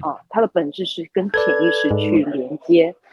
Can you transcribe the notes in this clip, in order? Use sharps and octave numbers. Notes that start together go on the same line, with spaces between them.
A4 B4 D5 G#6
G#2